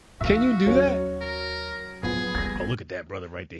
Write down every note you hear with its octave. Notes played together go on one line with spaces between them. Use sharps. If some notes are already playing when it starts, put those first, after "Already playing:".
A#2 D#3 F#4 E5 F5
D#2 F#3 C#4
A#4
F3 F#3 B3 G#4
G3 B3 G#6 A#6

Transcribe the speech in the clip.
Can you do that? Oh, look at that brother right there.